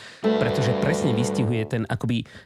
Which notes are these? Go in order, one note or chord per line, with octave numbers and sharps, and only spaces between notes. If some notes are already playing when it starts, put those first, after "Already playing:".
D2 G3 A3 A4 B4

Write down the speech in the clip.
pretože presne vystihuje ten akoby